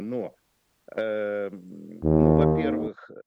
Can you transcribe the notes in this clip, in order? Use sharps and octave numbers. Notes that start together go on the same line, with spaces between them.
D#2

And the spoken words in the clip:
Но, э, ну, во-первых,